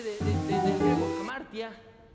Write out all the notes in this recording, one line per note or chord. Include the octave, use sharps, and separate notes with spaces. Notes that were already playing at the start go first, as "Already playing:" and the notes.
F#2 D3 A3
D#3 C4
G3 F#4 F#5
D#3 G3 D4 D#5
E2 D4 G#4 A#4 F#5
E4 G4 B4